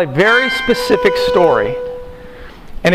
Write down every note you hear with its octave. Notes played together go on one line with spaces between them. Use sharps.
G5 C6
B4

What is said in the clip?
a very specific story. And